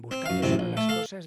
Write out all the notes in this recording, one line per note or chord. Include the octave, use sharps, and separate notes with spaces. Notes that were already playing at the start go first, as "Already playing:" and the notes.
C4
F#2 F5
A1 F#2 C3 C4
A#1
A3 A4
A4 F5